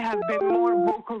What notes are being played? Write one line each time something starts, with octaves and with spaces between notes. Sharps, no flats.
G#4
E5
D5
G4
F4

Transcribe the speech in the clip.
have been more vocal